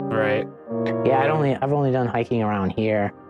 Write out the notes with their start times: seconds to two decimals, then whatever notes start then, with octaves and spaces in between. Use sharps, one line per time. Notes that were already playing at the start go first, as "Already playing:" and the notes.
Already playing: C#3 G3 C#4 G4
0.67 A#2 A#3 E4 A#4 C#5